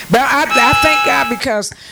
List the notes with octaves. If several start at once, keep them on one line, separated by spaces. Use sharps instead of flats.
G#5 E6 F#6